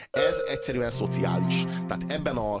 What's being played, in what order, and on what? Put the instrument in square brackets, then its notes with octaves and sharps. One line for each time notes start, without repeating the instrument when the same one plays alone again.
[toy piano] A#4 C5 C#5
[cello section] C3 F3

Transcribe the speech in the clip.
ez egyszerűen szociális. Tehát ebben a